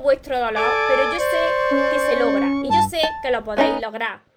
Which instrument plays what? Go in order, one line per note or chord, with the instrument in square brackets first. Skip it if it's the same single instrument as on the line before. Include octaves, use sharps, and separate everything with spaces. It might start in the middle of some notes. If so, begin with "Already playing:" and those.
[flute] A4 [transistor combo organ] D5 G#5 D6
[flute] C5 [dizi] D5 [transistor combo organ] C#6
[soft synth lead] C#4
[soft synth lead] G2 [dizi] A5
[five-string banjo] A5
B3 C#4 D#4 A#5